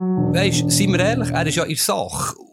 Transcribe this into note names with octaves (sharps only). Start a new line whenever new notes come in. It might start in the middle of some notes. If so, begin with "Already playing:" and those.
Already playing: F#3
E1
E1
E1